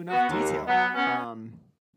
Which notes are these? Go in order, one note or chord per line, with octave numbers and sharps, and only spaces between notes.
B3 F#4
D#2
F#3 B3
B3 C#4